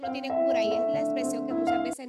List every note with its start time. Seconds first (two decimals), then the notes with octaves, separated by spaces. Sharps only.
0.03 F5
0.07 C4 G5
0.30 E5
0.36 E4
0.51 E5
0.65 A3
0.72 E5
0.93 D3
1.21 C4
1.50 E4
1.67 F5